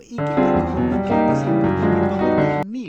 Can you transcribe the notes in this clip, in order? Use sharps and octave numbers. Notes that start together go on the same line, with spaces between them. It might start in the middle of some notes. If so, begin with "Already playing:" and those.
D3
G3 C4 F4 G#4
E2
B2 F#3
G3
A#3 D#4 G4
C#3
E3 G3
F#2
D3 F3 G#3
G3
B3 D#4 F#4
D3